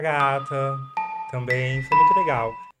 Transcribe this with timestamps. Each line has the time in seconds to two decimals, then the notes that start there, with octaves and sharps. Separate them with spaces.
0.20 D#6
0.97 A5
1.50 B6
1.92 B5